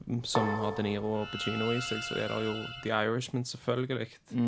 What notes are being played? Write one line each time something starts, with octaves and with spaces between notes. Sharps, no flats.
A4
F5 E6 F#6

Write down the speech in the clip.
som har De Niro og Pacino i seg, så er det jo The Irishman, selvfølgelig,